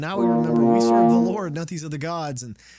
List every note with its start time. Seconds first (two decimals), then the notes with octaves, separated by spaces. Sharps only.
0.16 A#2
0.50 A#2